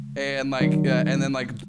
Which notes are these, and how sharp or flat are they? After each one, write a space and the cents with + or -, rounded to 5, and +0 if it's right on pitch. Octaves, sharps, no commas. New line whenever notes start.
D#3 +0 F#3 +30 D#4 -40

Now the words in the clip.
and like, uh, and then like,